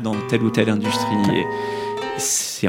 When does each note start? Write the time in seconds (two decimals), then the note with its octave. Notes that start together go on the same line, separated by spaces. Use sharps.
0.13 B2 G4
0.45 A#3
0.84 A2 G3 B3 B4 A#5
1.40 G#4
1.97 C4 A4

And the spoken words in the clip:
dans telle ou telle industrie. Et c'est